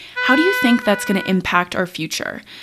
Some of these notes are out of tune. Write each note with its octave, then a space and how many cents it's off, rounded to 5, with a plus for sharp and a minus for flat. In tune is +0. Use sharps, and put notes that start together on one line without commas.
B4 +20
B4 -5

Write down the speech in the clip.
how do you think that's going to impact our future?